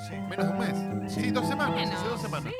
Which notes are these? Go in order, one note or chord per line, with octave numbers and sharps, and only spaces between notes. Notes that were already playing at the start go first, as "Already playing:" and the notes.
Already playing: G#2 F5
G3
G3 F#5
E3
G#2
G#2
G#5
E3 A5
E3 A#5
D2 B5
D3 A#5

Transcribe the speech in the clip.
Sí. menos de un mes. Sí. Sí, dos semanas, Bueno, hace dos semanas, sí.